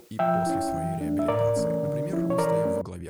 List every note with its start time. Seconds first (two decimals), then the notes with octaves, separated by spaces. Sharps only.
0.19 F3 E5 G5
0.46 C#4 E4
0.73 E3
1.01 A3 D4
1.19 E5
1.28 A2 A#4 D5
1.56 E3 A3 C#4
1.83 D3
2.10 F3 C#4 E4
2.30 C#5
2.38 E3 A#4 D5
2.65 A3 C#4